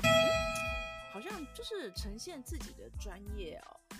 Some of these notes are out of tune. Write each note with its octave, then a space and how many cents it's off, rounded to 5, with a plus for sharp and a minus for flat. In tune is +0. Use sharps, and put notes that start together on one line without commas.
E5 -15 G#5 -20